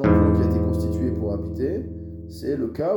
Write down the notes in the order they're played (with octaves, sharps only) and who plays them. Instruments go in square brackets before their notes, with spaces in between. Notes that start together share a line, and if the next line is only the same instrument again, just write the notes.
[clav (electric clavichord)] E2 G#2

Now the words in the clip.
enclos qui a été constitué pour habiter, c'est le cas